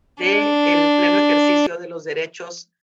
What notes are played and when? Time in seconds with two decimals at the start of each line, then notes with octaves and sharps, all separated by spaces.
0.23 D4